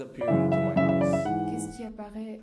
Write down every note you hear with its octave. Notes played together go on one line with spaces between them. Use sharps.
D5
F#2 C#3 E3 E5
E5
F#2 C#3 E3 E5
E5
D5
E5
G#2 E3 F#5